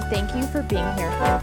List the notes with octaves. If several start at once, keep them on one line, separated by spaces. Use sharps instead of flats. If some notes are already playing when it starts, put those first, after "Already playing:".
Already playing: F#5
B3 D4 G4
B3 D4 G4 G5
F#5
B4
A4
B3 D4 F#4 A4 C5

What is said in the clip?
thank you for being here and